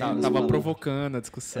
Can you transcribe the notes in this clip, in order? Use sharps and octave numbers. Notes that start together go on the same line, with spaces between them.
D4
A3
F#4
G4
A3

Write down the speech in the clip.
Tá, tava provocando a discussão.